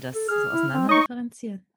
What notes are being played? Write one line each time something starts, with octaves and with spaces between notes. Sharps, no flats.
A4
G#4 F6
E4
C4
D#4 C#5 D#5 C#6